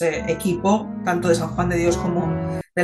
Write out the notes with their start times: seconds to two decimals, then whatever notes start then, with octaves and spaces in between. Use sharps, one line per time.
0.12 D2 C#3 G3 A3
0.47 G#1 G#2 A3 B3
0.80 A1 A2 G#3 A#3
1.14 A#1 G#2
1.48 C2 A#2
1.82 D2 C3 F#3 G#3
2.16 F#1 E2 C#3 E3 F#3